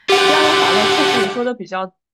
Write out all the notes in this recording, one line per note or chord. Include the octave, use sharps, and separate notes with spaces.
D3 F4 G4 F#5